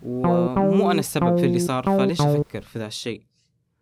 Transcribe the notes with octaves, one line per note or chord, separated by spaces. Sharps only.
F3
G3
F3
G3
D3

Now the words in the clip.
ومو أنا السبب في اللي صار فليش أفكر في ذا الشيء؟